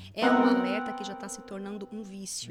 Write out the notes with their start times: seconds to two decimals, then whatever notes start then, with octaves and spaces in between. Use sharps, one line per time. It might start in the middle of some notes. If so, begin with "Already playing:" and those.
0.22 B3 C4 A#4 F#5